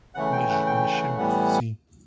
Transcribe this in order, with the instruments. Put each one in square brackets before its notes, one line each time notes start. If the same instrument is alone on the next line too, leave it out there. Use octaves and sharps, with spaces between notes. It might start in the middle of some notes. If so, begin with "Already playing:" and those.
[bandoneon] C#3 E3 A3 F#5
G5
F#5
G5
F#5
A2 E3 G3 B3 F#5